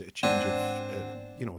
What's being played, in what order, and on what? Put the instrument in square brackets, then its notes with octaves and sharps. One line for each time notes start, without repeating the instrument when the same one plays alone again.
[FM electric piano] G#2 F#5 [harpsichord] C4 D4 G#5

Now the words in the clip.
it a change of uh, you know